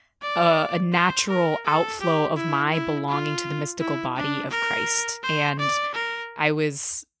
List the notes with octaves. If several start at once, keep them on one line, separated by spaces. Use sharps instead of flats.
D5
C5
A#4
A4
G4
E4
E4
F4
E4
D4
A#4
C5
D5
A#4